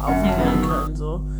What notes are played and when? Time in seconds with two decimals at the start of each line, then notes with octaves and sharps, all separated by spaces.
0.07 F#2 F#5
0.28 A5
0.38 C#3 F#3 B3
0.48 E6
0.62 C#6
0.69 D#6